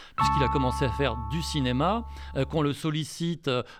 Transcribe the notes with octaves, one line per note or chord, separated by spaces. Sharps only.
C#2 A5 C#6 E6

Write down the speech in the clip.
puisqu'il a commencé à faire du cinéma, euh, qu'on le sollicite euh,